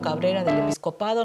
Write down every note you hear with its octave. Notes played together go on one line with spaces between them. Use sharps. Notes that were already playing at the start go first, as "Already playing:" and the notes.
Already playing: A2 F3 B3 E4
D3 G#3 D4 E5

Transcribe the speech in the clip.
Cabrera del Episcopado